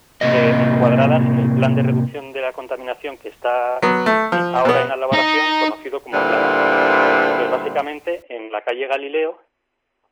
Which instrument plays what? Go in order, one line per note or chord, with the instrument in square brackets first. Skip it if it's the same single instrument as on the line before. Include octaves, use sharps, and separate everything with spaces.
[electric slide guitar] A2 C3 A#3 D#5
[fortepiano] F#3 B3
A3
F3
B2 B3
[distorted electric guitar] D#4
[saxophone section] A#2 D3 G3 B3 E4 C5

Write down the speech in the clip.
eh, encuadradas en el plan de reducción de la contaminación que está eh, ahora en elaboración, conocido como Plan A. Entonces, básicamente, en la calle Galileo,